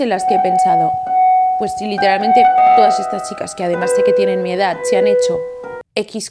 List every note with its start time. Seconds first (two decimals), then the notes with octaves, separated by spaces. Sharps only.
0.15 F#5
0.28 G5
0.38 F#5
1.06 F#5
1.98 G5
2.21 F#5
2.44 F#5
2.58 D#5
2.66 E5
3.73 B4
3.81 C5
4.73 B4
5.64 A#4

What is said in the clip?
en las que he pensado, pues si literalmente todas estas chicas que además sé que tienen mi edad se han hecho X